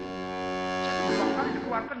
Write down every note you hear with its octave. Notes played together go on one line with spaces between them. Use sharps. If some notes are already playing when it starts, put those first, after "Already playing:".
Already playing: F#2
A2
F#2
E2
F#2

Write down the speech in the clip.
itu? Saya itu dua kali dikeluarkan